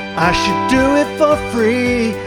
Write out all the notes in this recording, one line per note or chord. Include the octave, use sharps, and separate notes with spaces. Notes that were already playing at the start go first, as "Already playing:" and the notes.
E4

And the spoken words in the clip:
I should do it for free.